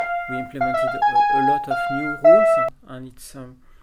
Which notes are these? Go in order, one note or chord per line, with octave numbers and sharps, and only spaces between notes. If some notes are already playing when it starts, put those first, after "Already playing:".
Already playing: F5
F5
E5
F5
G#5
G#5
F5
E5